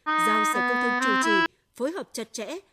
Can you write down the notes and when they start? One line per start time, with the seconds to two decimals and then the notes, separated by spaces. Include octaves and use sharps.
0.07 D#4
0.54 B3
1.00 C4
1.23 E4